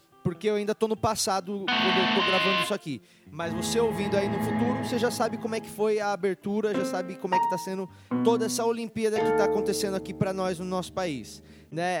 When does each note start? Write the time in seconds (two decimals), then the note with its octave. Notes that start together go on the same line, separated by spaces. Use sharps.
1.68 A3 B3
2.20 F4 D#5
3.43 E2 A2 D#3 G#4
6.74 C4
7.32 A#5
8.11 B2
9.16 D#2 A4 F5